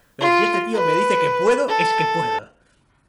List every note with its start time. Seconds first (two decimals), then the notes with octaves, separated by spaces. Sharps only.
0.21 F4
0.74 B4
1.69 A4